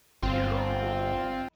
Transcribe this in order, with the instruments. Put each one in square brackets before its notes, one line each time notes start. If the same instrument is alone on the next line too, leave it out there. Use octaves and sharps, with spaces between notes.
[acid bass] G1 [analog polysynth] C4 F4